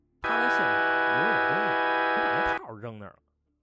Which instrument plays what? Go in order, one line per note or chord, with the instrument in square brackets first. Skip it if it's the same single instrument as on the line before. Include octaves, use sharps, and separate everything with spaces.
[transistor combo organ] E4 F#4 G4 B4 D#5 G#5